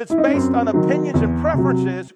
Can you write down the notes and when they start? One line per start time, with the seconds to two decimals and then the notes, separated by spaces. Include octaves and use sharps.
0.10 E4
0.18 D#4
0.26 C#4
0.34 F#2 C4
0.74 D#3 F#3
1.14 E2
1.53 C3 F#3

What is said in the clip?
it's based on opinions and preferences,